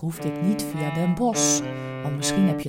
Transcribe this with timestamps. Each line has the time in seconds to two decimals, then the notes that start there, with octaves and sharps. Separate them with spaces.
0.15 D3
0.74 E3
1.33 D3
1.61 C3
2.20 D3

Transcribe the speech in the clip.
hoefde ik niet via Den Bosch, want misschien heb je